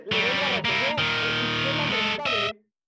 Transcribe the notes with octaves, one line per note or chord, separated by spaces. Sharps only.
F#3 G3
A#3 E4
A#2 D#3
G#3 A4
D#5 E5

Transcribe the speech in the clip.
le doy la razón, no, porque qué lamentable